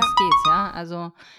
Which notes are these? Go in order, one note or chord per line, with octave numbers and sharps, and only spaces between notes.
D#6
B5
C#6
D#6